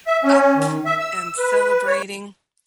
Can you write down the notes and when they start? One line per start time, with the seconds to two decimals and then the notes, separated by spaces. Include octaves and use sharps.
0.07 E5
0.24 C#4
0.56 D#3
0.86 E5
1.00 E6
1.38 B4
1.86 C#5